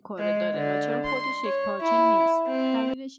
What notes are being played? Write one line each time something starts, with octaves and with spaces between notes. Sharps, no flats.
G#3
D3
C6
C#5
E4
C4